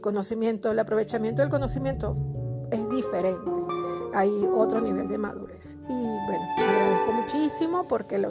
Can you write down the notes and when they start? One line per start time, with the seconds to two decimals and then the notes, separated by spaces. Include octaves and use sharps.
1.31 C#3
1.49 B2
1.62 F#1
1.76 D#3
1.93 C#2
2.06 C#3
2.36 B2
2.78 G#4
2.91 D#6
3.04 C5
3.46 F4
3.69 D6
3.84 C5
4.00 A#4
4.42 F#4
4.61 C#4
4.76 D#6
5.87 A5
6.57 G4 A4 B4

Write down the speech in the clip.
conocimiento, el aprovechamiento del conocimiento es diferente. Hay otro nivel de madurez. Y bueno, agradezco muchísimo porque la